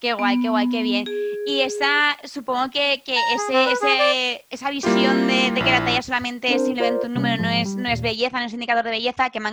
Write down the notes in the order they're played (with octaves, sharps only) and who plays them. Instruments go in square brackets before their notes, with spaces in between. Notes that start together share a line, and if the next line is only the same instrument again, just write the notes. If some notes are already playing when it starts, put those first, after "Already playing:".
[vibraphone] B3
G#4
[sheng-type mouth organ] A#5
G#4
C4
B4
G#4
D5
[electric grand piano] G3 A#3 E4 F4 G4
A#1 E4
[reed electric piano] C4 D4 A#4 C5
F4 A#4 C5 D5
C3 G3 A#3 C#4
G#2 F3 G#3
G3
D#2 A#2